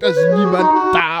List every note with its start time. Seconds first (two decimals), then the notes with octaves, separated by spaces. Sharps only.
0.02 B4
0.17 C#5
0.30 G#4
0.45 F#4
0.59 D#4
0.73 F#4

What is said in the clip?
dass niemand da